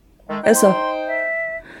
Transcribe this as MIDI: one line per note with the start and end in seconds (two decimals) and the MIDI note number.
0.29 0.38 51
0.29 0.38 56
0.29 0.38 57
0.43 1.27 63
0.43 1.27 72
0.43 1.27 79
0.56 0.91 84
1.07 1.57 76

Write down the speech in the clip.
Altså,